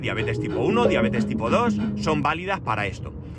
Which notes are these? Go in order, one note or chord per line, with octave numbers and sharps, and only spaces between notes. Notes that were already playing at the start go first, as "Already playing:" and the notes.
A#2
G#4
D#3
F#4
G#3
C#5
G#3
G#3
G#2
G#2
G#3
G#3